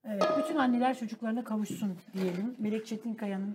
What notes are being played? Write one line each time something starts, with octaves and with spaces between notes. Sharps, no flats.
E4 F4 D#5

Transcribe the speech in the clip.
Evet, bütün anneler çocuklarına kavuşsun diyelim. Melek Çetinkaya'nın